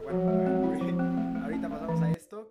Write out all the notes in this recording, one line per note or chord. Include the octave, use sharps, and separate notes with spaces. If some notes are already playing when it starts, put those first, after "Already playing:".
Already playing: A4
F3 F#3
G#3
C4
E4
F3
C4
A3
A3
C#4
A3
E3